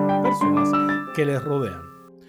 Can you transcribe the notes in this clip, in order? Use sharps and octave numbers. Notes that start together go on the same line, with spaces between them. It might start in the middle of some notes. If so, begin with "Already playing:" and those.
Already playing: D3 G3 D4
G5
B5
D3 G3 D4 C6
D6
E6
A6